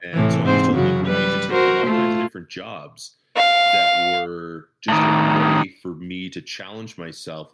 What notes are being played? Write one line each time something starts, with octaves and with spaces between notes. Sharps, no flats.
A2 C3 E3
G#2 C4 C5
F#2 C#3 F#4
G3 B4
F#4 A#4 C5
A3 F4
F5
A2 D#3